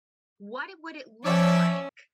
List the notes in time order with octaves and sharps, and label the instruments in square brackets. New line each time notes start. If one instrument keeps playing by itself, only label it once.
[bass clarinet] F3 [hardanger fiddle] C#4 [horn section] C#5 D5 E5